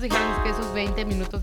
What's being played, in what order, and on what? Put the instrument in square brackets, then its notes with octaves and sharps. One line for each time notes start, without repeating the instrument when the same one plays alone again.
[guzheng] D#4 F#4 G#4 C5 E5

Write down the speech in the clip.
dijeron es que esos 20 minutos